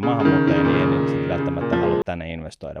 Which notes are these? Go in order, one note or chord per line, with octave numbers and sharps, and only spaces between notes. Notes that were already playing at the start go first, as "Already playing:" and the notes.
C#3
C#3
D#3
D#3
C#3
A#2
C#3
C#3
A#2
F3
G#3